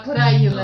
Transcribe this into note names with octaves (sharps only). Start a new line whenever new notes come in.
C#3